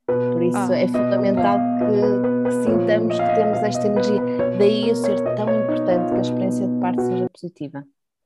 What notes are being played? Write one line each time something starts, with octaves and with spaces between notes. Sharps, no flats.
B2 B4
B2 D#5
F5
B2 D#5
B4
B4
B4
A#2 F3 C#5
D#5
F5
D#5
B2 F5
D#5
B4
B4
B2 C#5
C#5
A#4
C#5
B2 D#5
C#5
D#4
F4
B2 D#4
B2 F#4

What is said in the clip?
Por isso ah, é fundamental que, que, sintamos que temos esta energia. Daí o ser tão importante que a experiência de parte seja positiva.